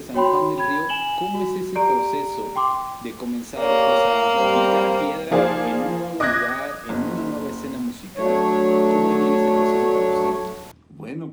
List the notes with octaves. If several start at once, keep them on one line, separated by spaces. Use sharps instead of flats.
F#4 C#5 G5 B5 C6
B5 G#6
G#5 E7 F#7 G7
F#4
G4 D5 A#5 D7
G5 C6 D6
A#3 G4 C#5 D5
G3 C4
F3 A#3 D#4 G#4 C5 D5
D#5 D6 D#6 F#6 G#6 A#6
F#1
F#3 A3 D4 C#5